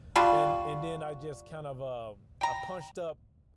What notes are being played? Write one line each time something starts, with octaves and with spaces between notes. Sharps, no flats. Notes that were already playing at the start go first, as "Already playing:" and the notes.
G3 D4 F4 F#4
G5 A#5